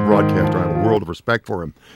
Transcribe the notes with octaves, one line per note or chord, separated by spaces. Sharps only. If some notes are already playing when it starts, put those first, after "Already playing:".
Already playing: G#2
D#3
F3
F4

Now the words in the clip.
broadcaster, I have a world of respect for him.